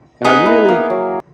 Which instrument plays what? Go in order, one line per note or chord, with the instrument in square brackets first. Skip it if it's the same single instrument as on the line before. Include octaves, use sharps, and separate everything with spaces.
[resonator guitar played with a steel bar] B3 D#4 [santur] G#4
[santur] E4
A#3
F#3